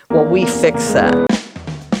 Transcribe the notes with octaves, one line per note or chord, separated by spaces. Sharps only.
E2 A#3
E2
A#3
E2
C#3 A#3
G#3
E2
B3